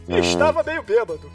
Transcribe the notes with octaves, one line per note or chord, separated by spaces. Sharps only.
F2